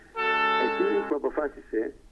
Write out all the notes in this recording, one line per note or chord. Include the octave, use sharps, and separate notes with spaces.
G#3 C#4 F#4 A4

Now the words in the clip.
Εκείνοι που αποφάσισε,